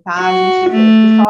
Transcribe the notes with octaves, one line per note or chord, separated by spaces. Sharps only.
F#4
A3